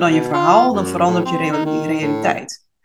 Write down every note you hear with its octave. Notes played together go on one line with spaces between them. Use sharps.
B2
F4
F#2
A2
C4
D#4
D#3
A2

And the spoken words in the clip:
dan je verhaal, dan verandert je realiteit.